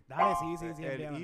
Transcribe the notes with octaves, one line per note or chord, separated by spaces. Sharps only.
F5 G5 G#5 C6 D6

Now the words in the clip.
Dale, sí, sí, sí. el.